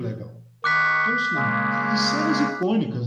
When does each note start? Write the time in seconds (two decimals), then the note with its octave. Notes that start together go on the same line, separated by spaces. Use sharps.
0.64 D#3 C#6 D6 F#6 B6
1.35 C#3 G#3 A#3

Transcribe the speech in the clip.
legal. Então, assim, e, e cenas icônicas,